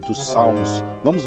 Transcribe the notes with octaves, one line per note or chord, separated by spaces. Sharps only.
C#3
C3
G#2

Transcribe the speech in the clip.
dos Salmos. Vamos